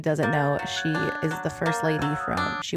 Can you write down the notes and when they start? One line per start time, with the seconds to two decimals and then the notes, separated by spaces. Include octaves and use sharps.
0.22 A#3 G6 A6
0.59 F#3
0.76 F#6 G#6
0.95 D4
1.31 F#3
1.66 A#3 G6 A6
1.84 F#6 G#6
2.02 F#3 E6 F#6
2.15 E6
2.20 D#6 F6
2.37 D4 D6 E6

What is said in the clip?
doesn't know, she is the first lady from. She